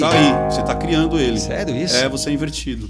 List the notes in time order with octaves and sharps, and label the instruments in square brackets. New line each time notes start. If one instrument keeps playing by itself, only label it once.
[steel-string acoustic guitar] G#2 [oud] D#3 C4 F#4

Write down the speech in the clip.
Tá aí, você tá criando ele. Sério isso? É, você é invertido.